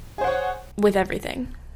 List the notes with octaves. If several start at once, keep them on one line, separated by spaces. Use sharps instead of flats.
G#4 C5 C#5 F#5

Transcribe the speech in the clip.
with everything.